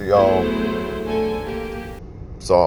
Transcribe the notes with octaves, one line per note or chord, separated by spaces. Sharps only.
F#3 A3 B3 E4 G#4 C5
D3 A3 A4 G#5
A#3 G4